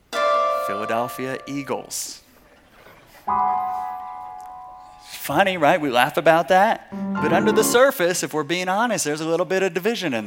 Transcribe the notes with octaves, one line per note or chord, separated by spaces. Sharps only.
C5 D5 E5 F5
F#5 G#5 B5 C6 D6 D#6
G3
F#1 F#3 A5 C6 F6
F3 G#3 A3 D#4 A#4
C#4 F4 G4